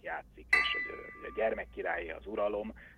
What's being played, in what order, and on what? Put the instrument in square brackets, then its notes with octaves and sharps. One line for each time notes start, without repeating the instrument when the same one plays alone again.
[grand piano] D6 B6 C#7 E7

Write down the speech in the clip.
játszik, és hogy a gyermek királyi az uralom,